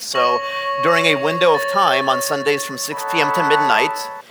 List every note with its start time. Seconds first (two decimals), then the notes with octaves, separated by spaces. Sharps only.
0.14 C#5 C#6 A#6 F#7
1.55 A6
2.93 D#4 A4 C#5 F#5 A5 B5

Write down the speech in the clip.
So during a window of time on Sundays from 6 p.m. to midnight,